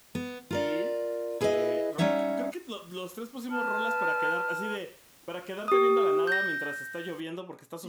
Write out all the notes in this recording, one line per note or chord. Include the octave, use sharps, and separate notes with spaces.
B3
F4 A#4 D5
E4 G#4 B4 C5 D#5 E5
G3 C#4 D#4 C#5 E5 F#5
B4 A5 F6
G4 D#6
G6 A#6